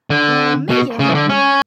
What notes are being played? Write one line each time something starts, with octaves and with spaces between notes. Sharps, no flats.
D3
B2
C#3
E3
D3
C#4